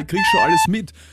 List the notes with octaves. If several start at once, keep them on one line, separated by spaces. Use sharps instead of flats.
A5
A#5
A5
A5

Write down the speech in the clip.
ich krieg schon alles mit,